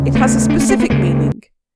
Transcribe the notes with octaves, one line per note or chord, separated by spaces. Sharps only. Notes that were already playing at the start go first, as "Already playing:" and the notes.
Already playing: D#2 C#3
A3 B3
D4
C#4
C4
B3
D2 C#3 G#3 A#3